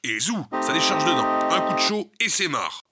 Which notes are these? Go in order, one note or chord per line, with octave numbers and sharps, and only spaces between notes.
A3 C4 D#4 G4 D#5